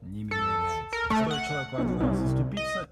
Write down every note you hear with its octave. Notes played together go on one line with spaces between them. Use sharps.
A4
A#4
A3
F#5
B1
C2
D#5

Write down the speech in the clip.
Не меняется. Стоит человеку один раз оступиться,